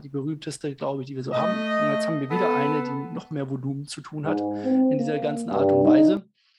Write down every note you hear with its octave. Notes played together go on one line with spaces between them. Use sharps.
A3 D#5
B3 A4
G#2
C4
A#3
G2
D#4